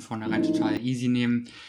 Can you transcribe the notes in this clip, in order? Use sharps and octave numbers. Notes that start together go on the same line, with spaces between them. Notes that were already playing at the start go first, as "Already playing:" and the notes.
A1 A2 F3 F4
D#4
C#4
C#4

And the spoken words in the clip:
vornherein total easy nehmen,